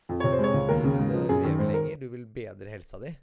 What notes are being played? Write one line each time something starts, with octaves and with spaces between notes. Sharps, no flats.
F2
C3 C#5
C5
G#3 C#5
C#2
D#2 A#4
C#3
G#2
F3
F#2 G#4
D#3
G#2 C5
A#4